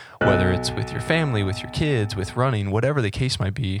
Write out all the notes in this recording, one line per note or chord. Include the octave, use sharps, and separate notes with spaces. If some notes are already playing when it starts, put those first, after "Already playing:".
B1 F#6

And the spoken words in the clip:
whether it's with your family, with your kids, with running, whatever the case might be.